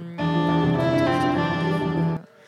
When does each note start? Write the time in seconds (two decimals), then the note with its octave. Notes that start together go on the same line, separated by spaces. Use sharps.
0.18 E2 D4
0.34 F3
0.48 E2
0.63 C3
0.77 G1 E4
0.93 G2
1.07 F3 C4
1.23 G2
1.36 E3 D4
1.52 E2
1.67 G3
1.81 E2
1.96 E3